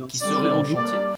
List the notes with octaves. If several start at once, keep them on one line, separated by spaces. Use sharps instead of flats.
D3 G3 C4 D5
G3 A#3 D4 D5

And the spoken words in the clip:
hein. qui serait en doute. chantier.